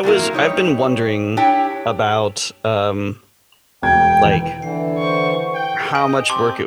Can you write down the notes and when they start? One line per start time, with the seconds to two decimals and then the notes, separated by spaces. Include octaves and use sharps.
0.03 C3 F#3 A#3 E4
0.33 G3 D#4 C#5
1.37 D4 E4 G4 C#5 G5
3.82 E1 G5 G#6
4.23 E3
4.58 D3 E3
4.98 C5 C#6
5.55 G5
5.95 D#5 G#5
6.30 C4 G4 A5 C6 D6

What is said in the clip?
was I've been wondering about um like how much work it